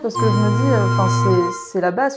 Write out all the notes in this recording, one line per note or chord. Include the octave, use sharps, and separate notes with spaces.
A#2 B3 A#4 C6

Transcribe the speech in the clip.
parce que je me dis, euh, enfin, c'est, c'est la base.